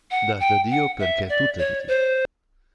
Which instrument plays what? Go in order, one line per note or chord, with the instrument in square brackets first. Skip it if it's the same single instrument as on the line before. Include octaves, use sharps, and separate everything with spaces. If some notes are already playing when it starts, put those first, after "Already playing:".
[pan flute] F#5
G5
F#5
E5
D5
C#5
C5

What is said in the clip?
data a Dio perché è tutta di Dio.